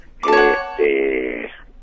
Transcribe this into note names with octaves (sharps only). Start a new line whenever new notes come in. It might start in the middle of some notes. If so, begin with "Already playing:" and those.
C#5 F#5 A5 D6